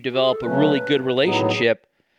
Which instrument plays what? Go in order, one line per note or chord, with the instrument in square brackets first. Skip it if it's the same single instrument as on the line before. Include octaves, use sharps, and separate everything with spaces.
[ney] F#4
G#4
A4
[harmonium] C#3 F#3 A3 C#4 [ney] B4
[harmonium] A2 F#3 B3 D#4 [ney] G#4